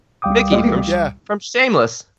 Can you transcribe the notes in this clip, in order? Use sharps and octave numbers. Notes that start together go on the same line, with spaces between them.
C#2 G3 F5 G5 D6 D#6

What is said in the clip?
Mickey Somebody from from- Yeah. from Shameless.